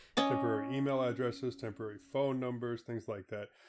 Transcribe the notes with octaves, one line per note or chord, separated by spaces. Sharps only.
C#4 D#5 D6